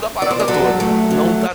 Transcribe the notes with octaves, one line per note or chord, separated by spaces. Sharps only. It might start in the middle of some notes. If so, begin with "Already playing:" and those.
D5
C5
A#4
F#3 A4
A3
F#3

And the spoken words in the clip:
da parada toda. Não tá